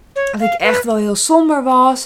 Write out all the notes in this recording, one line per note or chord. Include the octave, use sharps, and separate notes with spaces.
C#5
F5
B4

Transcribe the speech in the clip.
dat ik echt wel heel somber was.